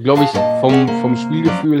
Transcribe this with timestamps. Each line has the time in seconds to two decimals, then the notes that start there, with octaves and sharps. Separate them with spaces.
0.15 F#4 G#4 F5 A5
0.33 A#2 G4 C#5 D#5 A5
0.69 C#4 G#4 D5 F#5
0.87 C3 A#3
1.45 F3 F#3 C#4 D5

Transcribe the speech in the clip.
glaube ich, vom, vom Spielgefühl